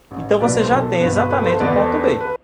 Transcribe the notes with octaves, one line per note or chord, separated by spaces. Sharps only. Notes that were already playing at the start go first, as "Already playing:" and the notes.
A1
B1 B4 D5
A4 C5
B1
A4
G1 B4
B4
A3 B4
A4 C5
E2 B4 D5
A4 C5
A3 B4
A4
B4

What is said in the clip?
Então, você já tem exatamente o ponto B,